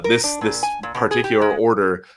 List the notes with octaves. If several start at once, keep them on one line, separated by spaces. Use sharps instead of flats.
A#4
D4
A#2
G#5
A#2
B2
G#4
G4
G#3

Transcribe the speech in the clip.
this this particular order